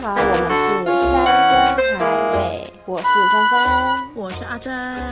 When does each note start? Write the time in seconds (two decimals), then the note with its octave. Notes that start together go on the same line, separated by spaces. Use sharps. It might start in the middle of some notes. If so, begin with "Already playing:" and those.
0.16 E3 A#3 B3
0.50 D3 F#4 A4
0.86 C#4 F4
1.26 E3 C#4 F#5
1.78 C5
2.00 G#3 A#3 E4
3.04 B5 F#6